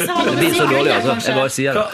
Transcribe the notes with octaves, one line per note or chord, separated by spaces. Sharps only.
G#2 F4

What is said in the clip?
se, har det blir så dårlig, altså. Jeg bare sier det.